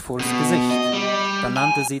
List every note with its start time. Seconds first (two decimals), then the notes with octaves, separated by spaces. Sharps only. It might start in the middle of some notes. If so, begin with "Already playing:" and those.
0.20 B2
0.71 D#5
0.93 G3
1.57 G#5